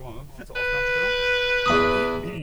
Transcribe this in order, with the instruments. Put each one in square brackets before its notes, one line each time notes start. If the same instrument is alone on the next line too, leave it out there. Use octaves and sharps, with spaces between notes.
[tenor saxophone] B4
[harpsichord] E2 B5 D#6